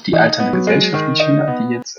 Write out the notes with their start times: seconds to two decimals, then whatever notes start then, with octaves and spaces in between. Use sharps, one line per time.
0.13 E3 D#4
0.40 B3
0.53 F#3
0.67 G#3
0.94 D#3
1.20 D#4
1.48 B3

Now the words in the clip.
die alternde Gesellschaft in China, die jetzt